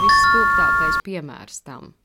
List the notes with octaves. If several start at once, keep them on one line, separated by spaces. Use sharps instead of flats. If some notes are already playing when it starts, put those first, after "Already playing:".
Already playing: C#6
A6
F6
F6